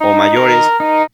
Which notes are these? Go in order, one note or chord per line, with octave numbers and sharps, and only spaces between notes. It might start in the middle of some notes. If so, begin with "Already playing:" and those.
Already playing: D#4
A#4
D#4